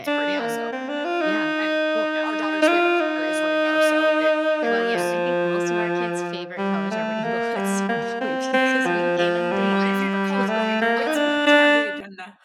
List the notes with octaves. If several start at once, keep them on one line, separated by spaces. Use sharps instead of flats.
D4
A#3
C4
D4
F4
D#4
D#4
F4
D#4
A#3
F3
G3
A3
A#3
G3
A#3
C4
C4
F3
F3
G3
A3
A#3
D#4
D4
D4